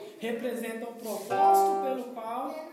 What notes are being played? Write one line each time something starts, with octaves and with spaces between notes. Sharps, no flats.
G3 G4